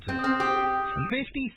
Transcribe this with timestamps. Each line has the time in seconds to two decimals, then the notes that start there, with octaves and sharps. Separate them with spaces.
0.08 C4 G6
0.19 D#6
0.23 C4 F6
0.40 G4 D#6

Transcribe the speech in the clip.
to. Fifty